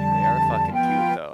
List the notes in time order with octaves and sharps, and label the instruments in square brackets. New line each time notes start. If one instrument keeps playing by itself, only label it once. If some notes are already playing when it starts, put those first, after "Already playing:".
Already playing: [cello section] F2 D3 G3 [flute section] A5
[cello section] F3 B3 F4 B4 [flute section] G5